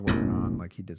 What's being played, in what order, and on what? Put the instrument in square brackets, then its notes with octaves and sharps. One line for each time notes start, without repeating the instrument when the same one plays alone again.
[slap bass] E1 A1 F#2